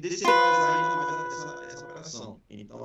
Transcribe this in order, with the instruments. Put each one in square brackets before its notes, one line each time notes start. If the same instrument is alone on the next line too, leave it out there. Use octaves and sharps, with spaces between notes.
[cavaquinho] F4 B4